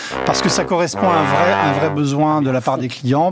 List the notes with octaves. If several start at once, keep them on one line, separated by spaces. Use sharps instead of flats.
C2
G2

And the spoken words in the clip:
Parce que ça correspond à un vrai, un vrai besoin de la part des clients.